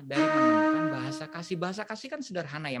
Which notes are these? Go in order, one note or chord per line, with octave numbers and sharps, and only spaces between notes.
D#4